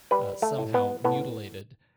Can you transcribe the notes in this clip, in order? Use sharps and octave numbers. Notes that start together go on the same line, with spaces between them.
G3 B4
A3
A2
B3
A2 B3